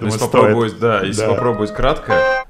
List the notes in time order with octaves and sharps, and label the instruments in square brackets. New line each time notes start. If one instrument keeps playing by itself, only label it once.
[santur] D#5
[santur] C5 [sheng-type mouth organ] G5